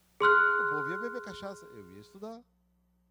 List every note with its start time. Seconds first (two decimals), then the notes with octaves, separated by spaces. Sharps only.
0.20 G#4 C6 F6 F#6